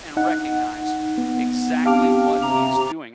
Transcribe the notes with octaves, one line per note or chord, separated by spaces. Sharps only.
D#4 F#5
B3
C4 D4 G4 F5 D6 F6
C3 G4 A#5